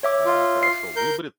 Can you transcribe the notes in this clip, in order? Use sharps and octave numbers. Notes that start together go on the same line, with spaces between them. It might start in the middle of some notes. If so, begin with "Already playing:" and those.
C#5 E5 D6
F4
C7
A#4 G6